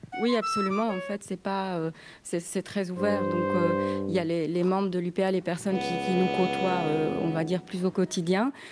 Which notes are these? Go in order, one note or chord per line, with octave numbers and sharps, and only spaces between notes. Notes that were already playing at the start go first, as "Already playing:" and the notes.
F#5
C6
E6
D6
C#5
G2 C5
C#2 B3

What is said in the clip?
Oui, absolument. En fait, c'est pas, euh, c'est très ouvert. Donc, euh, il y a les, membres de l'UPA, les personnes qui, nous côtoient, euh, on va dire plus au quotidien,